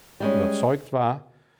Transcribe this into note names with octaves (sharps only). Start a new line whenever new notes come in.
G3 G#3 C#4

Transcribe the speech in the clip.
überzeugt war,